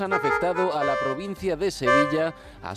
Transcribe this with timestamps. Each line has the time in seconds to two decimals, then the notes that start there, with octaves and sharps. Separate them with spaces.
0.11 G#4 A#4
0.23 A4
0.29 G#4 A#4
0.55 A4 B4
0.80 C5 D5
1.86 C5 D5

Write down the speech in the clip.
han afectado a la provincia de Sevilla a